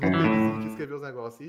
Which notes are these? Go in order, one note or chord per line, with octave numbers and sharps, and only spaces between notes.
F#2
E3
A2